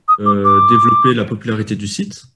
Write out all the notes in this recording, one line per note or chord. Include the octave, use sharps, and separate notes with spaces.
D#6
D6
D6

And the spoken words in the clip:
euh, développer la popularité du site.